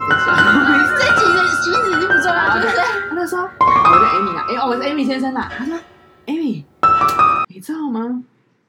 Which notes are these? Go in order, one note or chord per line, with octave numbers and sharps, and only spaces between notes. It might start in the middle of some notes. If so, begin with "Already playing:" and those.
Already playing: C6 E6
F#6
F6
F#6
F6
F#6
F6
E6
F6
E6
F#6
G6
F#6
F6
C6
C#6
D6
D#6
E6
E6
D6
D#6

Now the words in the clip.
这一集叫什么名字？这一集的名字已经不重要，就是他就说，好，我叫 Amy 啊，哎，哦，我是 Amy 先生啦，他说，Amy。你知道吗？